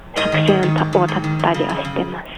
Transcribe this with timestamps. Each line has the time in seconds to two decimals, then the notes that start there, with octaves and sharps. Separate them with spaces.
0.16 G#2 A#4 D#5
0.32 D#3
0.47 G#2
0.63 D#3
0.78 G#2
0.93 D#3
1.08 G#2
1.24 D#3
1.39 F#2
1.54 C#3
1.69 F#2
1.85 C#3